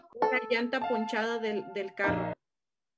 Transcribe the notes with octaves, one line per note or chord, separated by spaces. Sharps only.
A4
F5 A5
A#1 A#3 D#4 D#5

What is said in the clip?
llanta ponchada del, carro.